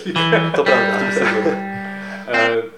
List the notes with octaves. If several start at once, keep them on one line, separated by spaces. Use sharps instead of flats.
E3
G3
C4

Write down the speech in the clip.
League. To prawda. w tym sezonie. E,